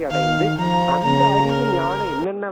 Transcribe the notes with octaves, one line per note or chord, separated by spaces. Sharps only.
D#3 F5
F3 A#5
C#3 A#5
A#4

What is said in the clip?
அடைந்து அந்த அறிவு ஞானம் என்னென்ன